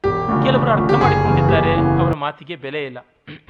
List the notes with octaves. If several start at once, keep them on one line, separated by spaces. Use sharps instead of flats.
E1 G4
D2 C#3 F3
E1
D2 C#3 F3
G4
F#1 G#4
E2 C#3 E3
F#1 G4
E2 C#3 E3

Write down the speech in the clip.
ಕೆಲವರು ಅರ್ಥ ಮಾಡಿಕೊಂಡಿದ್ದಾರೆ, ಅವರ ಮಾತಿಗೆ ಬೆಲೆ ಇಲ್ಲ.